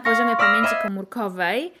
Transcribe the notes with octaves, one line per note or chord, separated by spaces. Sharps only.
F5 C6 C#6 A#6
D5 B5 E6 F6 A#6 C7
D#5 E5 B5 G#6 C7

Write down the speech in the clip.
poziomie pamięci komórkowej